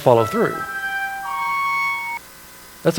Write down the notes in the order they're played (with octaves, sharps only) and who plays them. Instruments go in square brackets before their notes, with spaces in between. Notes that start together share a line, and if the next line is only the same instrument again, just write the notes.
[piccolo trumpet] E5 [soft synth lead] E6
[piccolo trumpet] G5 [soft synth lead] G6
[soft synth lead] A#5 [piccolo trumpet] C#6